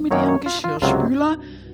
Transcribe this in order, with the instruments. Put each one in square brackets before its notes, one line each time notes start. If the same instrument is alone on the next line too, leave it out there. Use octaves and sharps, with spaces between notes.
[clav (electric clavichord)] F#2 D#3 F#3 A#3 C#5
C#5
F4
F4
C#2 C3 F#3 F4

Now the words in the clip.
mit Ihrem Geschirrspüler?